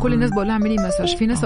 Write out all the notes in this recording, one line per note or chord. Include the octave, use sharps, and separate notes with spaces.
D3
G5
D5
E5
D5
F4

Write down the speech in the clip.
كل الناس بقول لها اعملي مساج في ناس آه.